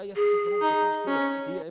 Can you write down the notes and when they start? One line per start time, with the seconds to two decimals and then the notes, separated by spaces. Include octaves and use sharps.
0.15 G#4
0.61 D#4
1.08 C#4